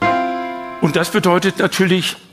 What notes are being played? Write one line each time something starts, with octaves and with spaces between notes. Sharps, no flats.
C4 E4 F4 F5 C6